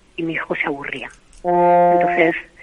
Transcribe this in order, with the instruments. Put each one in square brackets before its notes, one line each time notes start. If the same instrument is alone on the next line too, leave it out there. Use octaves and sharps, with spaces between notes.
[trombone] F3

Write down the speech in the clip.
y mi hijo se aburría. Entonces